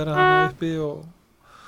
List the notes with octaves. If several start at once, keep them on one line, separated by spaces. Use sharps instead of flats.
F#4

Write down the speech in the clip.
vera hana uppi og,